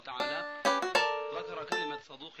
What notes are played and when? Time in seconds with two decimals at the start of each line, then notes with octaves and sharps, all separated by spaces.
0.20 D4
0.65 C#4 G4 B4
0.82 F#4
0.95 A4 A#4 D5 A5
1.72 A4